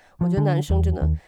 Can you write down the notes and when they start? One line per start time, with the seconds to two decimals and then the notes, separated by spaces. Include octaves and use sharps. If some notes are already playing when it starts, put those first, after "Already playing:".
0.21 F3
0.37 D3
0.70 E2
1.02 D#2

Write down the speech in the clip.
我觉得男生真的